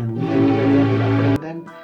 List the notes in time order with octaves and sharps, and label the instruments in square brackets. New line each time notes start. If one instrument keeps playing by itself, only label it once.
[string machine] A2 E3 A3 C#4 G4